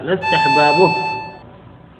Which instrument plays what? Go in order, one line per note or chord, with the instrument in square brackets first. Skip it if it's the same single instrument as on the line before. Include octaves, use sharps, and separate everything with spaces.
[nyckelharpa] A5